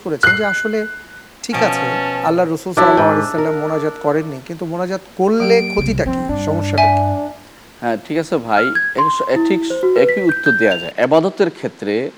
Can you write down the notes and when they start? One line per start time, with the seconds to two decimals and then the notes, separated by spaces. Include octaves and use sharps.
0.23 F#6 C7
1.53 B2 F3 C#4 A5
2.77 F#3 D4 E4 E5
2.97 G#2
3.38 A#4
5.40 F#3 A#3 G4 D7
5.78 C2 C#3
6.06 F3 C4
6.29 G2 D4
6.78 E5 G#5
8.57 F6
8.75 G#6
8.98 C6
9.36 E4
9.70 C5
9.83 F#4
9.96 B4
10.09 B6
10.29 G6
10.46 G6
10.71 F7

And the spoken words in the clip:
করেছেন যে আসলে ঠিক আছে আল্লাহ রসুল সাল্লাহ আলি সাল্লাম মোনাজাত করেননি কিন্তু মোনাজাত করলে ক্ষতিটা কি? সমস্যাটা কি? হ্যাঁ ঠিক আছে ভাই। ঠিক একই উত্তর দেওয়া যায়। আবাদতের ক্ষেত্রে